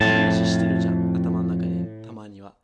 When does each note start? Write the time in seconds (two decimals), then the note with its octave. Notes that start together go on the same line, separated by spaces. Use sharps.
0.01 F2 A2 F#3 A5